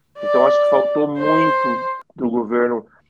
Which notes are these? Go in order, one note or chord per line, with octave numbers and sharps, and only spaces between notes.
D5
C5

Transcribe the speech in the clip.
Então, acho que faltou muito do governo